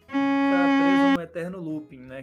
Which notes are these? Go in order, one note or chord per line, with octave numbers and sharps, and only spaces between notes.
C#4